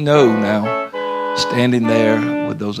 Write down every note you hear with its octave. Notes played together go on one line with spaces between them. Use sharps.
G2 F3 G#3 F#4 B4
A3 C#4 A4 C#5 E5
G#3 D4 B4
D4